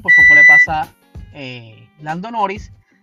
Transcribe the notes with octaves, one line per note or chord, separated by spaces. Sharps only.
B6